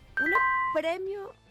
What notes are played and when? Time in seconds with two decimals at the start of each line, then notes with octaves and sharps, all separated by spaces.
0.17 G6
0.26 B6
0.35 C6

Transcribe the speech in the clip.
una premio